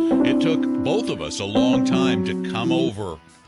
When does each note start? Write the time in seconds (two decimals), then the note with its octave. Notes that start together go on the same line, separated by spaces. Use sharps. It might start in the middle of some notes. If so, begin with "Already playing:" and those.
Already playing: E4
0.11 C4
0.20 D4
1.55 C4
1.73 C4
1.91 F#3
2.63 E3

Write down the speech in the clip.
It took both of us a long time to come over